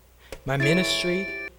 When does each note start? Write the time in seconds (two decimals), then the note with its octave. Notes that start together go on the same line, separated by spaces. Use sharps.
0.60 E4 G#4 C#5 A6 D7
1.28 G4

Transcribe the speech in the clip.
my ministry,